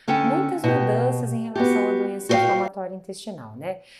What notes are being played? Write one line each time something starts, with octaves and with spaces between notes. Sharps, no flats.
D3 C#4 A4 G5
B2 G4
B3 F#4 G4
F#4 G4 C5 C#5 F5 G5